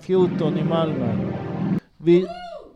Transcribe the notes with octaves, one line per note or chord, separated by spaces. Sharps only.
F#2 A2 C3 D#3 F3 G3